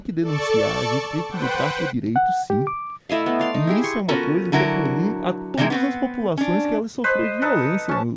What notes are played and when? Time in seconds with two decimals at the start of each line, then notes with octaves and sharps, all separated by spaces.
0.21 A4 D5 A5 C#6
1.28 B4 C5 F#5 G5
2.16 F#5
2.50 G4
2.67 D6
3.09 A3 E4 D#5 F5
3.26 B3
3.39 D5 F5 C6
3.54 D#4
3.67 E4 G4 G#4
3.83 C6 C#6
4.08 B3 C#4 F4 F#4 A4 A#4
4.52 D3 F#3 E4 F#4 A#4
5.57 C3 D#3 E3 G3 G#3 A#3
5.70 B3 C4 F#5
6.37 C#4 D4
7.04 B4 C5 D#5
7.42 D#4 A4 B4
7.89 C#4 A5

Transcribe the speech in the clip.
que denunciar, a gente tem que lutar por direitos, sim. E isso é uma coisa que é comum a todas as populações que elas sofreram violência no,